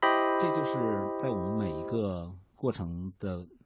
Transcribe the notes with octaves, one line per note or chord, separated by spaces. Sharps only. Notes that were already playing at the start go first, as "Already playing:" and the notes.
E4 G4 C5 D#5 B5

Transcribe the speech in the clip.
这就是在我们每一个过程的